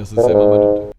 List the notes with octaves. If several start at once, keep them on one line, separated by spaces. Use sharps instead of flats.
A#2
B2
F2
G#2